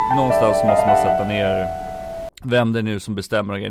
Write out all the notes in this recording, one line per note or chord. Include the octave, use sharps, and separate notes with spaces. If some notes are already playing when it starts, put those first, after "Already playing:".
Already playing: A5 B5
G5 A5
D5 E5
D5 E5
D#5 F5
F5
E5 F#5
E5 F#5